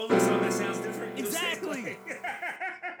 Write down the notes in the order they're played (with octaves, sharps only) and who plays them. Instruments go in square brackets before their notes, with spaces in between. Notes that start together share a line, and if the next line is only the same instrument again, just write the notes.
[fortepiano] B2 F#3 G3 A3 C4 F4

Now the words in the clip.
only song that sounds different. You know what I'm saying? Exactly.